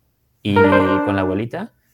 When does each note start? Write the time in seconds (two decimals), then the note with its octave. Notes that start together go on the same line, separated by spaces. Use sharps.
0.56 A#4
0.64 D4
0.72 C5
0.80 D4